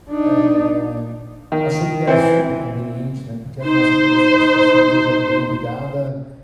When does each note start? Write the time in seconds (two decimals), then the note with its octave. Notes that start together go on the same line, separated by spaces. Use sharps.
0.11 D4 D#4
1.52 D#3
2.07 E3 C4
3.64 D#4 C5